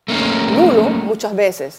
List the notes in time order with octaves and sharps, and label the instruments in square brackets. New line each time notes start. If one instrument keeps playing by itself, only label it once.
[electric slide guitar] A3 A#3 C#4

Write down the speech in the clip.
Nulo muchas veces.